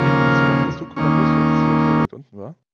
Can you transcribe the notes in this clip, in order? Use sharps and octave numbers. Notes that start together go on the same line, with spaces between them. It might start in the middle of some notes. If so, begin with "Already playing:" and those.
Already playing: D#2 C#3 F3 A#3 C#4 F4 A#4
D#2 D#3 A#3 C#4